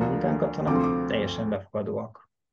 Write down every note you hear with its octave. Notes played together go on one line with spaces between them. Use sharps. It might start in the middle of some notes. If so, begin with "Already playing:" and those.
Already playing: D2 D3 F3 A#3 D4 A#5
D2 C3 F3 A3 C4 D6
C6
D6